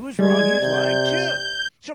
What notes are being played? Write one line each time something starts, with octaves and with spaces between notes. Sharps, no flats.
G3 G#3 D5 G#6
C3 G6